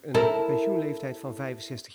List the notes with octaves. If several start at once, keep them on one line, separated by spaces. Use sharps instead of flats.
E4 A4 A#4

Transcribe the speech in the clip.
een pensioenleeftijd van 65